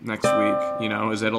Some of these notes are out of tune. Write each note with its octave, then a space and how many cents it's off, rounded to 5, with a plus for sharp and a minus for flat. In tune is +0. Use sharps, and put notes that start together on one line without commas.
C4 +0 D5 +25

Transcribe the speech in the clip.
next week? You know, is it a